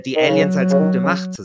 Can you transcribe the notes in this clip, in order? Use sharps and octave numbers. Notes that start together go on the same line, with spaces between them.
D#3
C#3 F#3
C#3
D#3
C#3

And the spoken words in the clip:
die Aliens als gute Macht zu